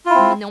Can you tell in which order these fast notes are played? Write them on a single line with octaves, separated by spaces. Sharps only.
F4 E4 C4